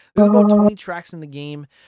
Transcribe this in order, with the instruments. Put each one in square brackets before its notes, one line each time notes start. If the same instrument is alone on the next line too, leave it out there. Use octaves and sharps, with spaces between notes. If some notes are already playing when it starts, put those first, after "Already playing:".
[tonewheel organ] G#3